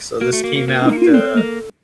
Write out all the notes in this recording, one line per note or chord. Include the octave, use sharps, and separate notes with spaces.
A#3 F#4
A3
A#3
A#3
A#3
C#4
D#4
F4
F#4
C4 A4
A#3